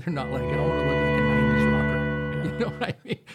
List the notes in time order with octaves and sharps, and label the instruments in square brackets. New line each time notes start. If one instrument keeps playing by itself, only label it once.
[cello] D2 B4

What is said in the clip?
They're not like, I Yeah. want to look like a 90s rocker. Yeah. You know what I mean?